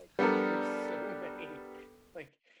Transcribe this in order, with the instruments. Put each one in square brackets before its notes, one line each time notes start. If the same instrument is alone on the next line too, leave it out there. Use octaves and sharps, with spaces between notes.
[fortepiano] G3 B3 D4 A4 A#4